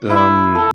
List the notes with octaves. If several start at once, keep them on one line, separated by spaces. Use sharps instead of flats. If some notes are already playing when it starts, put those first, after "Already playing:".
Already playing: C#5
E4
A4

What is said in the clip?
ähm,